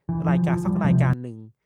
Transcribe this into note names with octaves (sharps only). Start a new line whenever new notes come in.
E3
F3
F3
G3
C3 F3